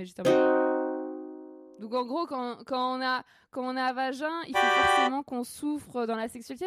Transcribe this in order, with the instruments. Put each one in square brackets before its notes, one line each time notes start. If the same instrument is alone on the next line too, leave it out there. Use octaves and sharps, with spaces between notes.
[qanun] C4 D#4 F#4
[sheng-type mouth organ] F#4 G4 D5 G5 B5 D6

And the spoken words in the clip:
Et j'étais en mode. Donc en gros, quand, quand on a quand on a un vagin, il faut forcément qu'on souffre dans la sexualité.